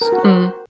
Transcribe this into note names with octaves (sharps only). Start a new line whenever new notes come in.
A#4
F#4
C5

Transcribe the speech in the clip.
Mm.